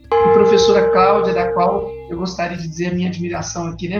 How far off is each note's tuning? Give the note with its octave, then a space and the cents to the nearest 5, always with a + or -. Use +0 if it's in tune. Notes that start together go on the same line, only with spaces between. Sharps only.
A#4 -20 G#5 +0 C6 +0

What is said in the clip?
e professora Cláudia, da qual eu gostaria de dizer a minha admiração aqui, né?